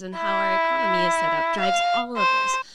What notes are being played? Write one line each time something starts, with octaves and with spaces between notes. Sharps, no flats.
E4
F5
C5